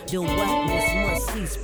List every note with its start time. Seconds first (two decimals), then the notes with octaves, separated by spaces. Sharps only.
0.21 D4 A4 C6
0.68 E5 C#7